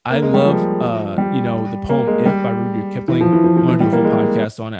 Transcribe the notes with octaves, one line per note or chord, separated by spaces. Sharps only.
A#3
G#3
G3
F3
G3
A#3
G#3
G3
E3
F3
E3
F3
F3
E3
G3
A#3
G#3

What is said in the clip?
I love uh, you know, the poem If by Rudyard Kipling I want to do a whole podcast on it.